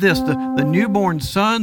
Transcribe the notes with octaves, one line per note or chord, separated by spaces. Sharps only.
C4